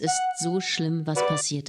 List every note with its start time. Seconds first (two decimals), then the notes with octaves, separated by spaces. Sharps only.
0.08 F#5
1.16 F#4 B4 D5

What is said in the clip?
ist so schlimm, was passiert